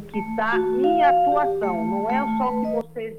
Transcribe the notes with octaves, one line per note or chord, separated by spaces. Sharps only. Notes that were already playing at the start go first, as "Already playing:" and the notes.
A3
F#4
F5
G4
A3
A3
B4
D#5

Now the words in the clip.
que estar tá em atuação, não é só o que você